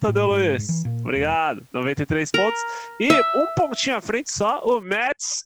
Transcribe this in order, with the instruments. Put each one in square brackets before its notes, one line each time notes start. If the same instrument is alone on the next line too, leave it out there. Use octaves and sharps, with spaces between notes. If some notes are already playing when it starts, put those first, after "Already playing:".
[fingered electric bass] A2
G#2
E3
A#2
E1
[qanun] A#4
E5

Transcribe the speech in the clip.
Tadeu Luiz. Obrigado, 93 pontos. E um pontinho à frente só, o Mets